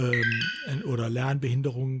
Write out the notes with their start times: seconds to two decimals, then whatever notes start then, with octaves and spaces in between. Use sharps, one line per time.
0.13 A#6
0.23 G6
0.32 D#7
0.41 F#6